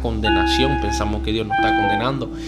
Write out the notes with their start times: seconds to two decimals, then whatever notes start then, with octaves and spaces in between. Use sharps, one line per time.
0.24 E4 G#5 F#6 F7
1.50 G5
1.82 B4 A5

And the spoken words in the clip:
condenación, pensamos que Dios nos está condenando.